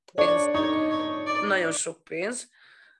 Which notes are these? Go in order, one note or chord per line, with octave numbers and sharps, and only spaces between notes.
D4 C#5
D#4 C#5
C#5
D5